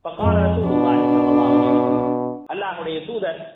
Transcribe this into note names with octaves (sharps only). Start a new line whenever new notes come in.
F2 G#3
B2 D4